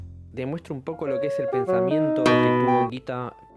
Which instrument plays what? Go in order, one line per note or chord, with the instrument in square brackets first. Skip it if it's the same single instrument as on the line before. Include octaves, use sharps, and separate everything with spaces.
[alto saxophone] C#5
G4
F#3
D#4
[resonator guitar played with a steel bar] B2
[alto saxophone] G5